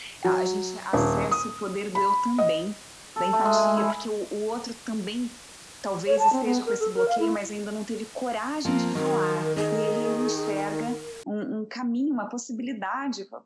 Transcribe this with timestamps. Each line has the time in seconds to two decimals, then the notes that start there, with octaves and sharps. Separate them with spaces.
0.24 F#3
0.93 D#1
1.31 D#6
1.95 B5
2.38 D#5
3.16 A4
3.33 A3
3.45 G#3
3.58 G#5
3.77 E4
6.06 C#5
6.19 A5
6.33 C4
6.44 B3
6.66 A#4
6.80 A4
6.95 A#4
7.08 F5
7.19 E4
8.65 F3 A#3 C4
8.95 D#3 F#3 A#4
9.56 D#4 G#4
10.55 A#4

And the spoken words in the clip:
a gente acessa o poder do eu também, da empatia, porque o, o outro também talvez esteja com esse bloqueio, mas ainda não teve coragem de falar. E ele, ele enxerga um, um caminho, uma possibilidade.